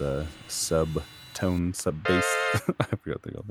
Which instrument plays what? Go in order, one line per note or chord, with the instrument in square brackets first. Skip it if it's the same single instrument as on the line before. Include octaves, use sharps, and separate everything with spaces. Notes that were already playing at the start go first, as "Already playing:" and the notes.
[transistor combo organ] A4 C5 D#5 F5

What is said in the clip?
Uh, sub tone, sub bass. I forgot what they called.